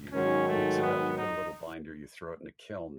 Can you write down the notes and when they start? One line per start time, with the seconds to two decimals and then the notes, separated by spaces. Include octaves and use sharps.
0.12 G#2 D#3 F#3 C#4
0.48 A3
0.82 B3
1.17 D#4